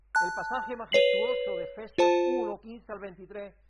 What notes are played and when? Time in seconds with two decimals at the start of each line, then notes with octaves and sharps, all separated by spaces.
0.15 A5 F#6
0.92 B4 C#5 C7 F#7
1.98 F4 C5 A5